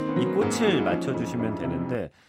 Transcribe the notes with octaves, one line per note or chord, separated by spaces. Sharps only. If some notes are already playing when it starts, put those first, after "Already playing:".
Already playing: D#3 A#3 C4
B3 C#4
F#3
A#3
G#2 A#3
F#3
E4
F3 C#4 D#4
F2
F2 D4 E4
C3